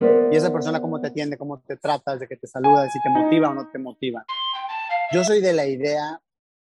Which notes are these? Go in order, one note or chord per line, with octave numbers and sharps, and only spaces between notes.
B3 A#4 C5 D5 E5
G#5
D#4
C6
G5
A5
F5
E5